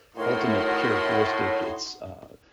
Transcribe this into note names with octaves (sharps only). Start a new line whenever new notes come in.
A2 D#4 F#4 A#4 C#5 C6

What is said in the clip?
ultimate characteristic. It's uh,